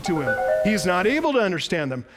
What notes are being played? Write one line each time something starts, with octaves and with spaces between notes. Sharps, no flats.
G5
B4
C5
F#5
D#5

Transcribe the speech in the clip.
to him. He's not able to understand them.